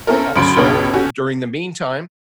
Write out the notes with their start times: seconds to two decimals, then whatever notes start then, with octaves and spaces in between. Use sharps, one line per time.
0.07 C4 C#4 E4 A4 A#4
0.36 D2 C#3 F#3 B5 C6 D7
0.57 C#2 G2 B2 B3
0.93 C#4 F#4 G4 A4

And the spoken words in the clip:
Also, during the meantime,